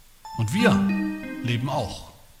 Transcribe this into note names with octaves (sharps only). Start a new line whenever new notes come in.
A5
G3
D#4
C4
G5